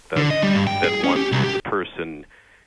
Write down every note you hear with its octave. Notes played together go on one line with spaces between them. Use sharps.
D3
D#5
G3
G2
G5
G#4
C#4
G4
C2
G4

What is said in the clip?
that, that once the person